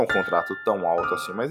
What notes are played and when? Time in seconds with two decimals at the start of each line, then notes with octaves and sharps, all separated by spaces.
0.10 F6 A6
0.98 D#6
1.03 D6 F6